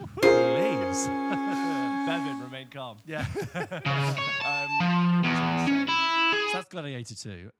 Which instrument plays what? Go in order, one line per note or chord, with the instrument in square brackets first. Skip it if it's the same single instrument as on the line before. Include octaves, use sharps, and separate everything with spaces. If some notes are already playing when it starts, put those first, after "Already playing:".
[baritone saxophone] C#4 [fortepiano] F4 G#4 A#4 [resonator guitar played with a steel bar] C5
[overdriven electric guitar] C#3
C#5
A5
F3
E2
C#4
E4
G#4